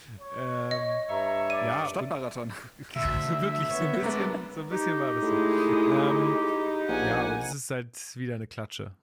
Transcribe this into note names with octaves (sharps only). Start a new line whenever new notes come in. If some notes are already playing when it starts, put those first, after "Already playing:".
C#5
D#5
G2 C#5 E5 A#5
D5 D#7
D2 E5 E6
E5
B3 C#5
G#3 D4 A#4
D#4 G4
A2 G#3 E4
A#1 F#5 G#5